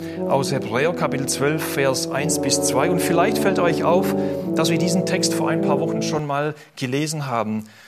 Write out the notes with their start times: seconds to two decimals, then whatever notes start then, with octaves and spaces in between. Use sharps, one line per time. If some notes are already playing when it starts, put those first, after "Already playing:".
Already playing: F#2 E3
0.17 F#3
0.45 G3
0.73 B3
2.15 F#2 D3 F#3
3.28 A3
3.56 A3
3.84 G3
4.41 A2 E3 F#3
5.54 G3
5.82 A3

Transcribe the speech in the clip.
aus Hebräer Kapitel 12, Vers 1 bis 2. Und vielleicht fällt euch auf, dass wir diesen Text vor ein paar Wochen schon mal gelesen haben,